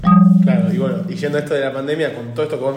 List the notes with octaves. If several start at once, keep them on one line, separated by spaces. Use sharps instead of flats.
F3 G3 D#6